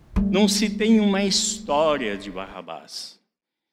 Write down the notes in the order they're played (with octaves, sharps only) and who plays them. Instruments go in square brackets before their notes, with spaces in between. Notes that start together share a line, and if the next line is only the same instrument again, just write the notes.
[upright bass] G3 A3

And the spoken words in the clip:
Não se tem uma história de Barrabás.